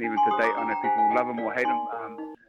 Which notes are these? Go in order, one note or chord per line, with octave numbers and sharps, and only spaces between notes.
D4
G#5 C6
G4 C5 C6 D#6
A#5 D6
D4 G5 A#5
G5 A#5
G4 C5 F5 G#5
F5 G#5
D#4 D#5 G5
A#4 D5 F5
D#4 G#5 C6
A#4
D#4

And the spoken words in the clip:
even to date, I know people love him or hate him. Um,